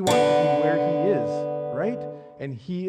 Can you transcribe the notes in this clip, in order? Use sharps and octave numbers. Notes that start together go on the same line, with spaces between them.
D3 B3